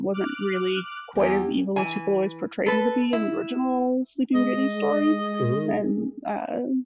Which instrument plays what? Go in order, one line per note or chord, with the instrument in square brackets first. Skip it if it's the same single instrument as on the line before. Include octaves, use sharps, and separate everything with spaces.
[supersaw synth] D6 F6 F#6
[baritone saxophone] E2 [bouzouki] G4
[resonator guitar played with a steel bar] E3 G#5
A4 B4
E4
[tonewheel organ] G#3 [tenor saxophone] D#5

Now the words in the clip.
wasn't really quite as evil as people always portrayed her to be in the original Sleeping Beauty story. Mm-hmm. And uh,